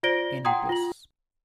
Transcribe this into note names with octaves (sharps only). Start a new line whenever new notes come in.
F4 C5 D5 A#6 D7 G7
F#5 G5 A#5 C6 D#6 G#6
F4 F#7